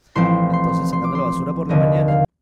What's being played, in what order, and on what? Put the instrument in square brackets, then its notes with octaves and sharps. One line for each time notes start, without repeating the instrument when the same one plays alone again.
[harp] A1 A2 F3 C4 C6
C6
C6
D6
C6
F1 D#2 D3 D#5
F5